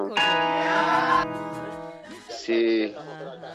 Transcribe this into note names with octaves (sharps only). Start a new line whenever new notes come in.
E3 D#4 B4 G#5 A#5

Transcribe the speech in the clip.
locos, güey. Sí.